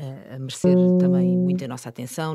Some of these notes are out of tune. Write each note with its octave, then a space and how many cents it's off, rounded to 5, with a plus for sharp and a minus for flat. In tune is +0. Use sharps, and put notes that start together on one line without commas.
F#3 -35